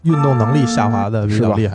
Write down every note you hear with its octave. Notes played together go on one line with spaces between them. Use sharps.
A#3 A4 D6